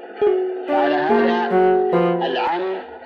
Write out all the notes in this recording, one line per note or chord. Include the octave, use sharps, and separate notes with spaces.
G#4
F#4
D4
A#3 G#4
F#3
F3 B4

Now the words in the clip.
فعلى هذا العم